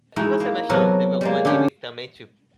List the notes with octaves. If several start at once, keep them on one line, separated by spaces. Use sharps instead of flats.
G#3 D#4 E4 F#4
A#3
C3 F#3 B3 F#4 A4 A#4
G3 G#3 A#3
D3 A3 C#4 G4 C#5